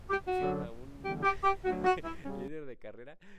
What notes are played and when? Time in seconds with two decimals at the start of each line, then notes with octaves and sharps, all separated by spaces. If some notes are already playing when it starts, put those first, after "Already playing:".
0.10 G4
0.24 F#4
0.40 F#2 D3 F#3
1.02 E2 D3 G3 G4
1.23 G4
1.43 G4
1.63 D2 D3 F#3 F#4
1.84 F#4
2.04 E4
2.24 C#3 G3 C#4